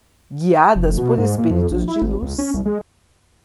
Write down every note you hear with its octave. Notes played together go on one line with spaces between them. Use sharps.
F1
B2
G#2
A#2
F2
A#1
E4
G#1
C#2
C#4
C2
G#3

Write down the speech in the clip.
guiadas por espíritos de luz.